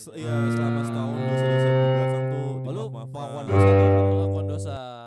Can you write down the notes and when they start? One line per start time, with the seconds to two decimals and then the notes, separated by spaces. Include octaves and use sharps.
0.20 A#2
1.14 C3
3.48 G2